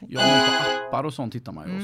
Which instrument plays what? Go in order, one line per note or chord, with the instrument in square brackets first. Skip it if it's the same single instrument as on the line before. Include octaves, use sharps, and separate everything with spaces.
[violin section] C4 E4 G#4 F#6